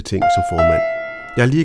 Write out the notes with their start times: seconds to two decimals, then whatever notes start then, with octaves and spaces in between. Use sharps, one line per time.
0.22 F5
0.58 E5